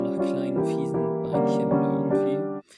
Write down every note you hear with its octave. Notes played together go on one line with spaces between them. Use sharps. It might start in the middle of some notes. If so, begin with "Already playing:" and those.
Already playing: G3 C#4 F4
G3 C#4 F4
E3 A#3 E4 G4
E3 A#3 E4 G4
D3 G3 A#3 C#4
D3 G3 A#3 C#4
G3 D4 G4